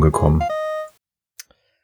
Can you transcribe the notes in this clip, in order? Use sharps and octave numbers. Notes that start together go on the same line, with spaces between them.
G#4
F5
D#5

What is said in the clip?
gekommen?